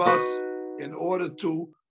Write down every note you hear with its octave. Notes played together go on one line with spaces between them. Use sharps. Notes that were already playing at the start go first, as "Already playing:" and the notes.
D#4 F#4 B4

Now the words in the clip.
us in order to